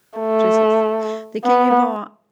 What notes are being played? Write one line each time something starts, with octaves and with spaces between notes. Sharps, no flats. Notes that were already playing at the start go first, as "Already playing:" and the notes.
A3
B3